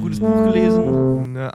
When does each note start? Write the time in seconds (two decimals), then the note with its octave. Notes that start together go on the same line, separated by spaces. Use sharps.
0.22 A3
0.52 A3
0.84 C3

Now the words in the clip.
gutes Buch gelesen, Eine